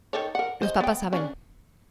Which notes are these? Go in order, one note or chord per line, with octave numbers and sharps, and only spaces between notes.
D#3 A4 C#5
A#4 F#5
C5 D#5
B3 G5
C#4 D4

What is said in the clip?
los papás saben.